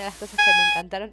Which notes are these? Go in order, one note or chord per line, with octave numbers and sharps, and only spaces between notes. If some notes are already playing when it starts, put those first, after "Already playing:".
G#5